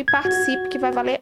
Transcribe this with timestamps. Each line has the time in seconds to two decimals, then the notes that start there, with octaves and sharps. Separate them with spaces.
0.08 G#6
0.25 F#4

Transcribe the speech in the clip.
e participe, que vai valer